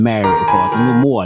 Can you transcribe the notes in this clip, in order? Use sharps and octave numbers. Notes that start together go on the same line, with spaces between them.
D#3 A#5 D6
G#5 B5
D#3